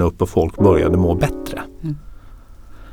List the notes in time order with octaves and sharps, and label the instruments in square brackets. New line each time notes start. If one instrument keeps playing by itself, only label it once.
[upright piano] C#4 D#4 F#4 G#4 D5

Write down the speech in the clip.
upp och folk började må bättre. Mm.